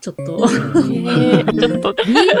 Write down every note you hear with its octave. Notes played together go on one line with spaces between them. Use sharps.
C#3 C#5
G#3 C#4 A#4
C#3
G3
C4
F3
A#3 D#4
D#3
A#3 D#4
A#4
F3 C5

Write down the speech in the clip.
ちょっと。ええちょっと、ビー